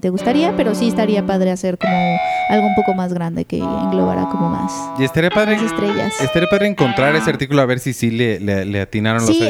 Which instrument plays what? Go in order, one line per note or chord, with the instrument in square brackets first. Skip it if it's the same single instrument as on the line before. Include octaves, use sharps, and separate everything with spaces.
[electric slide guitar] F#3 D5 [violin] D4 C5
[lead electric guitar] E5 F#5
[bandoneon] E3 E4 [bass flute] C#4
[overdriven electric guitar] G#4
E3
A4
D#5
G3
A2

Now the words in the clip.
te gustaría, pero sí estaría padre hacer como algo un poco más grande que englobara como más, Y estaría padre, más estrellas. estaría padre encontrar ese artículo a ver si sí le, le- le atinaron sí, los